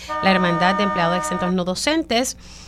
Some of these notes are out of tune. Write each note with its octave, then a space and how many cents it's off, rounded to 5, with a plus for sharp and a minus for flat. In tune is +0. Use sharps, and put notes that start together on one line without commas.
D#4 +0 D#5 -40 F#5 +0